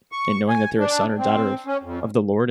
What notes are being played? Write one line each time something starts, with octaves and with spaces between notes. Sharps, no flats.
C#6
G#5
D4
C4
C#4
F2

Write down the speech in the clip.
in knowing that they're a son or daughter of, of the Lord.